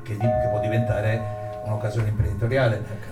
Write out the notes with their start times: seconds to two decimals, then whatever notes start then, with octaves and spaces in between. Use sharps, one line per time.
0.21 D#5 F#5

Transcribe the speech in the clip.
che, di, che può diventare un'occasione imprenditoriale.